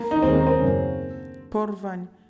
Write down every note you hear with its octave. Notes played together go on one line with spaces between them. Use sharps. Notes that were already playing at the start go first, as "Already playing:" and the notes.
Already playing: A#3
D#4
D#2 D#3 G#3 C4 C#4
A#3
C4
F#2 C#3 F#3 A#3 C#4